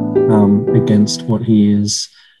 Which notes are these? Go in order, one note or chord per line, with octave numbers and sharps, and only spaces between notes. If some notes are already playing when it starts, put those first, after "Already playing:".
Already playing: A2 E3 B3 D4
G4
G4
E3 B3 G4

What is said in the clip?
um, against what he is.